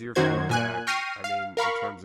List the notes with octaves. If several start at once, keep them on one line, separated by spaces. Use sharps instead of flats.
F#2 D#3 F#4 C5 G#6
A#2 G#5 F#6
G5 C#6 F6 A#6 C7 D#7
F5
A#4 F5 B5 C#6